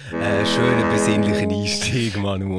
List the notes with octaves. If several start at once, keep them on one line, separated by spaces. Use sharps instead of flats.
E2 G#3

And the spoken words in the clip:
ein schöner, besinnlicher Einstieg, Manu.